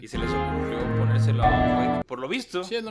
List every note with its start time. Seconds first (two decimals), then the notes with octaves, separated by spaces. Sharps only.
0.15 D#2 A#3 C4 F4 G#4
0.48 D#3 C4
0.80 A2
1.42 F2 B2 D4 E4 A4 D#5 F#5 D6